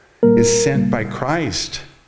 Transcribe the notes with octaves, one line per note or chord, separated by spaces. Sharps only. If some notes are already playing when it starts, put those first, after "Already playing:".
C2 A#2 G3 A#3 A#4
C2 A#2 G3 A#3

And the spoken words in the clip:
is sent by Christ.